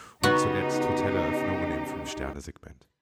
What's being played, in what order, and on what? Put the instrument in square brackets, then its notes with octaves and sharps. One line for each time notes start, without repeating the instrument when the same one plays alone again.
[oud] C#3 B3 [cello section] D#4 G4 [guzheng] F#4